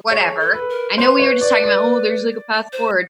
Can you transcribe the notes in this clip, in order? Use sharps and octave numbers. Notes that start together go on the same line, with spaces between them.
G#4 C#5
A4
B4
A#4
B4 C5
C#5
D5
D5
C5